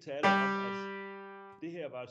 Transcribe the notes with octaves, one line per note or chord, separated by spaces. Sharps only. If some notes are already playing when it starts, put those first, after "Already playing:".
G3 G4